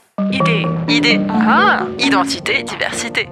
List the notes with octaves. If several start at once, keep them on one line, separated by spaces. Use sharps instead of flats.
G3
E3
E3
D4
G3
A3
B4
F#4
C#4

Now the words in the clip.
Idée. Idée. Ah, identité, diversité.